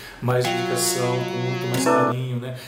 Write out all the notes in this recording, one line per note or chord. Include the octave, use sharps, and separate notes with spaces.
F#3 F4 G5
C3 G#5
A3 D4 E4 B4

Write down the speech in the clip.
mais dedicação, com muito mais carinho, né?